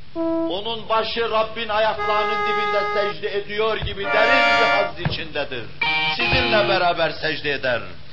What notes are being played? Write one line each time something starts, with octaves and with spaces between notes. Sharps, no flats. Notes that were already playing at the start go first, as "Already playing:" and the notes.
E4
G#4
C#4 D4 A#4 D5 F5
A#4 G5
F4 G#5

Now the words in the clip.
Onun başı Rabbin ayaklarının dibinde secde ediyor gibi derin bir haz içindedir. Sizinle beraber secde eder.